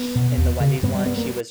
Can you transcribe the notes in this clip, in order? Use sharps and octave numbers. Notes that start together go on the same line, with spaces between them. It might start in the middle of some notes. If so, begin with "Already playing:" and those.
Already playing: B3
B2
D#2
C#3
G2 B3
G3
B3
A#3